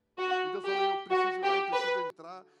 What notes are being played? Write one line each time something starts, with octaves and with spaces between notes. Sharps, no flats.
F#4
G4
F#4
G4
B4